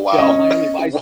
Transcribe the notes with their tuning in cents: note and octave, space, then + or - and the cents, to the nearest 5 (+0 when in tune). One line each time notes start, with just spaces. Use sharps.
C#4 -10 D#5 +15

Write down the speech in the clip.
wow. uh, Miami Vice wow.